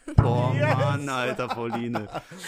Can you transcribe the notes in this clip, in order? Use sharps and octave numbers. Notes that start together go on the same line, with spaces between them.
A2 C#3 E3 A3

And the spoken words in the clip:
Oh Yes. Mann, alter Pauline.